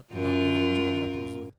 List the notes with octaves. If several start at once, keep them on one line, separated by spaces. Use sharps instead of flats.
F#2 F4 A#4